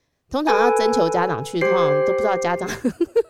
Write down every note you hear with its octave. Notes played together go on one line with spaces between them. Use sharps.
A4 B4 G#5
G4 C5 C7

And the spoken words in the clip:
通常要征求家长去，通常都不知道家长